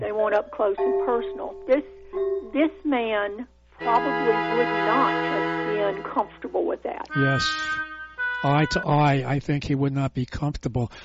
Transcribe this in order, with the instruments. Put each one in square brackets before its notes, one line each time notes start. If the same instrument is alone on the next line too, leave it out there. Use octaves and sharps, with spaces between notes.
[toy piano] D5
G4 E5 F5 A5
F#4 G4 E5
[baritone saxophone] E3 [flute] G#4 [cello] B4 [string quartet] F5 B5
[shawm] D#4
B4